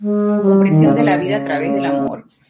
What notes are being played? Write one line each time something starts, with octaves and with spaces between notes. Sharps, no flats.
G#3
G3
D#3
C#3
D3
C#3